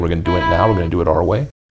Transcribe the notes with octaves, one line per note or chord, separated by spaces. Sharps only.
E4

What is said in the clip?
We're gonna do it now. We're gonna do it our way."